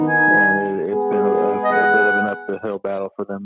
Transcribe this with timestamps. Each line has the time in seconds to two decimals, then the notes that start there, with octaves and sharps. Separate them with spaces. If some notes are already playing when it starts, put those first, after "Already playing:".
Already playing: D#3 B3 D#4
0.08 G#5
0.91 G#3 B3 G#4
1.64 D#5
1.72 F#5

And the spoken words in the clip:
and it, has been a, a, bit of an up the hill battle for them